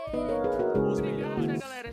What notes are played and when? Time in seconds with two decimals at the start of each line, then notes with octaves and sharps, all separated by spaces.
0.13 E3 B3 D#4 B4 D#5
0.29 A#4 C#5
0.44 G#4 B4
0.59 F#4 A#4
0.75 C#3 G#3 C#4 E4 G#4
1.37 D#3 A#3 E4 F#4